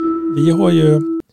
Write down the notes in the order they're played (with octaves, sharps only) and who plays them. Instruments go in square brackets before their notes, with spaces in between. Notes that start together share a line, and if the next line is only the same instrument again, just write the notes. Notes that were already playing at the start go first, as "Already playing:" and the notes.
Already playing: [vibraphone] E4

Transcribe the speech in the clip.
vi har ju,